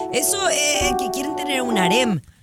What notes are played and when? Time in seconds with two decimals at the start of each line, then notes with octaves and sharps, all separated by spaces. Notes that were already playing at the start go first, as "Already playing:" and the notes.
Already playing: A3 E4 F#4 A4
0.09 F#3
0.27 F#3
0.45 D4
0.63 D4
0.74 G4
0.81 B3 F#4
0.99 D4
1.17 D4
1.35 F#3
1.53 E4 G4
1.70 E4 F#4 A4
1.89 A3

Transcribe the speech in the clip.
Eso eh, que quieren tener un harem.